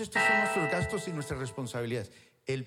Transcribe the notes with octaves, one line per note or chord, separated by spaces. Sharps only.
A4 B4 E5 G5 A#5